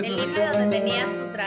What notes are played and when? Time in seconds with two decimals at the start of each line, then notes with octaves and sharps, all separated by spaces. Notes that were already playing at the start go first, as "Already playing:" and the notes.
0.18 F3
0.36 G#3
0.53 G#3
0.71 G3
0.90 F3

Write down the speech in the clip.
En Lima donde tenías tu,